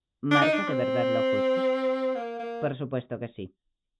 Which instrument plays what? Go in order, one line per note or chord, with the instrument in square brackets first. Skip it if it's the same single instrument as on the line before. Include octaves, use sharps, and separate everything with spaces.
[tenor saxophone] D4
D#4
D4
C4
A#3
A#3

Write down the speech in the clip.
¿marca de verdad lo justo? Por supuesto que sí.